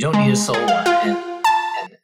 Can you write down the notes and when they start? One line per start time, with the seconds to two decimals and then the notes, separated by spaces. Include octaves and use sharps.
0.13 G#3
0.54 G#4
0.68 F5
0.86 F4
1.44 A5